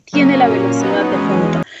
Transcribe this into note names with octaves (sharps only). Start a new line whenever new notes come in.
F#2 C#3 F#3 A#3 C#4
A#2 A#3 C#4
F#3 B3 D#4
E2 B2 G#3 C#4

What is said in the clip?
tiene la velocidad de punta,